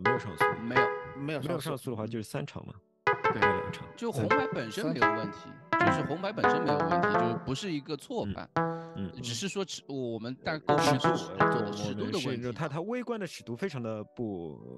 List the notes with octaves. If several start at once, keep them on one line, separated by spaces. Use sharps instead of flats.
G#4 B4
G#4 B4
G#4 B4
G#4 B4
A4 C5
G#4 B4
A4 C5
E4 G#4
E4
F4
C4 E4
G#3 B3
D3
E3
F3
G#3
F3 A3
E3
D3
E3
D3
E3
E3 G#3